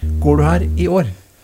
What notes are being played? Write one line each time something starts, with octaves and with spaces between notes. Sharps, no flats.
D#2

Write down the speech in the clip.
går du her i år?